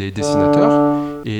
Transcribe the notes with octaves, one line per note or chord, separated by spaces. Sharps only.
D3